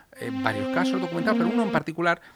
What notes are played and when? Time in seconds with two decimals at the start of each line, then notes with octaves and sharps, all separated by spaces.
0.13 C4
0.61 C4
1.08 A#3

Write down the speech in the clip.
eh, varios casos documentados, pero uno en particular